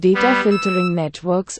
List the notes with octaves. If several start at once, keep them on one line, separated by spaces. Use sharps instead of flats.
G3 B3
E6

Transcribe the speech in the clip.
Data Filtering Networks